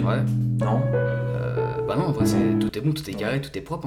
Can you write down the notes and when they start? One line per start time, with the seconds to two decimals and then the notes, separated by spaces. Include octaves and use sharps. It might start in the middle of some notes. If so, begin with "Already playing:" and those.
Already playing: B2 G#3 D4
0.61 C#5
0.93 B4
1.57 A4
2.20 A2 G#3 D4 E4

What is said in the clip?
Ouais. Non? Euh, bah non, en vrai, c'est tout est bon, tout est carré, tout est propre,